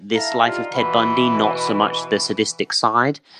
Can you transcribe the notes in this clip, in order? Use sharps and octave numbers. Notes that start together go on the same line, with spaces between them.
E4 A4 F5 A5 A#5
G3 D#4 F4
B2 E3